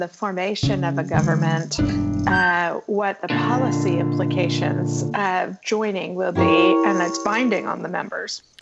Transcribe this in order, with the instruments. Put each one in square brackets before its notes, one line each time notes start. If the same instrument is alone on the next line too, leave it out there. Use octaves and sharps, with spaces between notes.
[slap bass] C#3
D3 E3 G#3
E1 G2 D4
[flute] G6
[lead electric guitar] A#2 D3
[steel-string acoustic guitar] E4 G4 A#4 C#5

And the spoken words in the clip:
the formation of a government uh, what the policy implications of joining will be, and it's binding on the members.